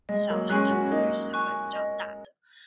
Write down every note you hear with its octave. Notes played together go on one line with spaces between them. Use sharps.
G#3 D#5
F#3 A#3
G#3 C#4 G#5 C#6 F#6
C#4 F#4
A#3 D#4 D#5
G#5 C#6 F#6
D#5